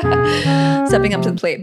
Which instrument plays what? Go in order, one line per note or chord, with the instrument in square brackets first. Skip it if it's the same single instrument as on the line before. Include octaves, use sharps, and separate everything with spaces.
[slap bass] F2 B2 C#4 [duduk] G#4
[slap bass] F1 D4
[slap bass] D#3 [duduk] C#4
[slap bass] C2 A#3 [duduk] G4
[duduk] C3 [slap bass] F3